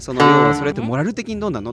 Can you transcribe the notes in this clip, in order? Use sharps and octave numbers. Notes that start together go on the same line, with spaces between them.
D3